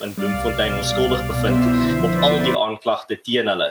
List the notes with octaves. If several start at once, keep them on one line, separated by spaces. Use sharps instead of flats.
G3 D5 F5
C2
C2
B2
G3
C2
C2
B2
B3 C5 E5
E4
D3
F3
B3 B4 D5
E4